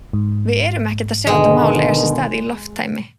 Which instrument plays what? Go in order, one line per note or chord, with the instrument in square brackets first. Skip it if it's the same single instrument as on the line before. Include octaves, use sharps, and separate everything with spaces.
[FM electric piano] G#2
[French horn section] B2 D3 D#3 [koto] G#3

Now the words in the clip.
við erum ekkert að sjá þetta mál eiga sér stað í lofttæmi.